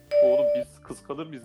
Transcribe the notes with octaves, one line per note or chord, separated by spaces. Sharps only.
D5